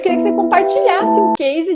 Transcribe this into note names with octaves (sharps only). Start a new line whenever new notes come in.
B3 E4 B4 E5
G4 B4 E5 G5
A3 E4 B4 E5 A5